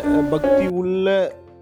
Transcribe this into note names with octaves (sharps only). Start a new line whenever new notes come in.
D4
C#4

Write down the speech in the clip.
பக்தி உள்ள